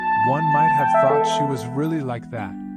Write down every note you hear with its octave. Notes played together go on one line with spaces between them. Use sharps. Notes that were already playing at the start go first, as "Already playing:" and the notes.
Already playing: A5
G5
E5
A4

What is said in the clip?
one might have thought she was really like that,